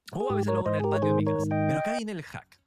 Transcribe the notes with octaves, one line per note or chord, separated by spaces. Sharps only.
G#4
G#2 G4
A#4 C#5
G#2 C5 D#5
G#4
G4 A#4
C#5
D#3 G#4 C5
A#4 C#5
G#2
D#5 G5